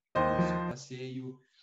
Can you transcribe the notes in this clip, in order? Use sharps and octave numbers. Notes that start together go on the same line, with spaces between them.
D#2 C5 D#5
F3